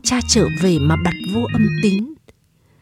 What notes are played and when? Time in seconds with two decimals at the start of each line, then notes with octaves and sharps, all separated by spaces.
0.04 A#3
0.19 D#2
0.33 D#3
0.47 D#4
0.62 A#3
0.77 F2
0.91 F3
1.05 D#4
1.20 A#3
1.35 G#2
1.49 D#3
1.63 F4
1.78 G#3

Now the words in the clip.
cha trở về mà bật vô âm tín?